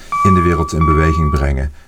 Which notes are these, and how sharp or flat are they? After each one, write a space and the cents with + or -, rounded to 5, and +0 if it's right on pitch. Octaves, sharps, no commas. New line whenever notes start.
D6 -30
D6 -45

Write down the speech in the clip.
in de wereld in beweging brengen?